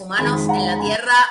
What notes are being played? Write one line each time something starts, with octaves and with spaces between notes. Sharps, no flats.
F2 D#3 G#3 G#5 B5
F#5 A#5
C#3 G#5 B5